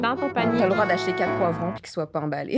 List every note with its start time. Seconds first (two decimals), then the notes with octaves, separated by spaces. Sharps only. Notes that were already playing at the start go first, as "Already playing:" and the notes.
Already playing: G2 E3 G3
0.15 F#4
0.37 A#1 A2 E3 A3 F4
0.49 E4
0.60 F#4
0.71 F4
0.82 F#4
1.26 B1 A2 F#3